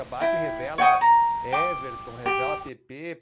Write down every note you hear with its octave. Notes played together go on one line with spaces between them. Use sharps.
E4 G5
C#5 F#5 G5 D#6
A#5
G5 D6
G4